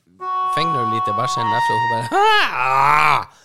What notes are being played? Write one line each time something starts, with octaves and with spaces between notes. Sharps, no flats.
F#4
A#5